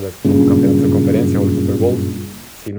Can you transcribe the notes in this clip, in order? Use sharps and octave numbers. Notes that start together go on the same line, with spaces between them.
F#1 G2 A#2 C#3